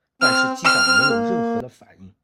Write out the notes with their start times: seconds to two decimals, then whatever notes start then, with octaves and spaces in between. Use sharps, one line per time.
0.22 C4 F6
0.65 C4 F6
0.87 C4
0.99 C4
1.09 A#3